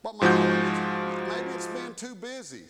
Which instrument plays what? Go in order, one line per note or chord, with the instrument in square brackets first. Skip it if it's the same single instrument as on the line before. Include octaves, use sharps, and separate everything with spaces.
[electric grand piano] G#2 F3 G#3 F#4 G6